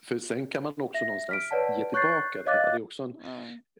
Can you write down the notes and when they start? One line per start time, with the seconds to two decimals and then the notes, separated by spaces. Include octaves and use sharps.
0.94 E5 A#6
1.29 F6 B6 D7
1.51 B4 C#5 D5 F#5 A5
1.93 C#5 C#6 F#6 G6 A6 C7
2.46 C#5 D#5 F5 D6 F#6 A6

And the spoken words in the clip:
För sen kan man också någonstans ge tillbaka det här. Det är också en, mm.